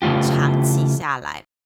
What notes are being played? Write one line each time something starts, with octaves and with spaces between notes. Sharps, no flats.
C#3 E3 A3 F4 G4